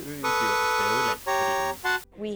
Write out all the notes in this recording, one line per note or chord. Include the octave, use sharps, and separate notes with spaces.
A4 B4 C#6 D#6
G4 C#5 A#5
F#4 F#5 A5 C6